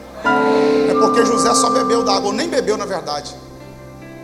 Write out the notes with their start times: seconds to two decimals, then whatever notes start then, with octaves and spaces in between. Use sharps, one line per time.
0.24 D3 A3 C4 B5 F6
0.94 D6